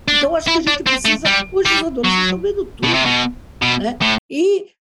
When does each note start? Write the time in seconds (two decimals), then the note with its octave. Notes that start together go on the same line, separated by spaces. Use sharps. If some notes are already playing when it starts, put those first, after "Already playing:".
0.08 D4
0.48 E4
0.67 D4
0.87 C4
1.06 A3
1.26 G3
1.65 G3
2.04 F#3
2.84 B2
2.94 C3
3.06 B2
3.62 B2
4.02 A2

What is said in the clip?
Então acho que a gente precisa hoje os adolescentes estão vendo tudo, né? E